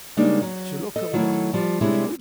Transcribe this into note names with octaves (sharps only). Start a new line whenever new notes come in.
C#3 G3 G#3 A#3 D4 D#4
F#3
A4 D#5
D#3 F#3 A3 E4
F3 G3
C3 G3 G#3 C#4 D4 E4